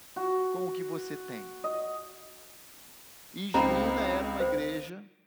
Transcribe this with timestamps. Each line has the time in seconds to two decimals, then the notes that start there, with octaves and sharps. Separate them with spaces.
0.16 F#4
1.64 D#5
3.54 C#2 C4 D#4 A#5 B5
4.40 C5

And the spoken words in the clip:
com o que você tem. E Esmirna era uma igreja